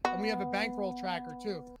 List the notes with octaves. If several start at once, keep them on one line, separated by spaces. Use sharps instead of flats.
B3 F#4